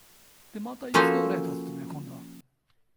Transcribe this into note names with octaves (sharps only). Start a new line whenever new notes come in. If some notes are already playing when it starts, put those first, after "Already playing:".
F3 A#3 C#4 F#4 A4 C5